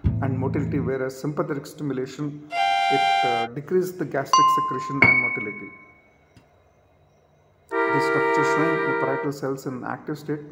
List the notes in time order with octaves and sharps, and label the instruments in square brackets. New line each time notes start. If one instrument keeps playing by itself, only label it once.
[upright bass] E2 A2
[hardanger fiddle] F5 G5
[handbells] C6
[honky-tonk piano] C#7
[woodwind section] E4 G4 A#4